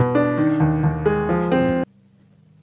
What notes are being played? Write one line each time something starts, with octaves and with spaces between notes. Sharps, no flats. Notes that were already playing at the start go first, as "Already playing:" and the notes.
Already playing: B2
D4
D#3
D#2
D#2
G#3
F3
C4